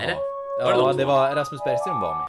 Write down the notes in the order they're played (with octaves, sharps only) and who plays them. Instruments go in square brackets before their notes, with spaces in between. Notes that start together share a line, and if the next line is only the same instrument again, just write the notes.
[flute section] C#5 C#6
D#4 F#4
G#5 B5
D#6
D5 E5 G#5 B5
F#5 G#5 A5 D6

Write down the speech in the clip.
eller? Ja, Var det de det var Rasmus Bergström var med.